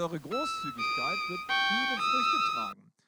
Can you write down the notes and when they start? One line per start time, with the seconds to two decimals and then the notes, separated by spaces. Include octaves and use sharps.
0.32 E6
0.79 D#6 D7
1.49 G5 C#6
1.99 D#6 E6